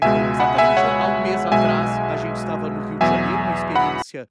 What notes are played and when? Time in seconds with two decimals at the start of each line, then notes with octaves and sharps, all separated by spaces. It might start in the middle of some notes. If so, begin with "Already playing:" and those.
0.02 C#2 B2 G#3 E5 G#5
0.40 F#5 B5
0.58 E5 G#5
0.77 C#5 F#5
1.51 B1 B2 G#3 E5 G#5
3.01 E2 B2 F#3 E5 G#5
3.75 F#5 B5